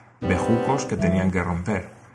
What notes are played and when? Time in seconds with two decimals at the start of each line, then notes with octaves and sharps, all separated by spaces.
0.22 G3 B3 C4 D#4 B4
0.99 E3 F3 G3 E5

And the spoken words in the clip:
bejucos que tenían que romper,